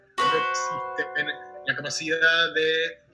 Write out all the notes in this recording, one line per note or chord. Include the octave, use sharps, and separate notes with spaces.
F#4 B4 C5